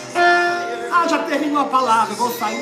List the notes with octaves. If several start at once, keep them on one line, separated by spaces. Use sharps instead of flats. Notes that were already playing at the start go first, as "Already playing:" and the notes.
F4
E4